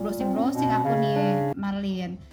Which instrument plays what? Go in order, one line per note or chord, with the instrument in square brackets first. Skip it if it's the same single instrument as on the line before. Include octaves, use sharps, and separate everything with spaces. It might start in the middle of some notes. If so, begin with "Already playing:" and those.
Already playing: [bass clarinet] A#2
[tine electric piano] C4
C#4
[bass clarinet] B2
C#3
[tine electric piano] D4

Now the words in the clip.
browsing-browsing aku nih Marlin